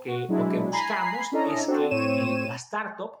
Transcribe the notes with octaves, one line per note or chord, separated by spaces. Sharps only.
F#4
F#3 G#3 D4 E4
G#5 A#5 B5 C7
C#4 D4 E4 A4 D#5 A#5
C4 D4 F#4 A4
A2 C4 C#5 D#7 E7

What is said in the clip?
que, lo que buscamos es que la startup